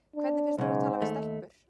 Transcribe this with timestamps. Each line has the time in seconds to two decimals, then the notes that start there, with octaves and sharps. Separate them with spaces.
0.15 D4
0.58 B1 G#2 C#3
1.02 D#2 A3